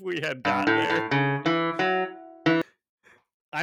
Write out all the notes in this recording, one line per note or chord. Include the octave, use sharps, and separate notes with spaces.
G2
A2
A2
C#3
E3
F#3
E3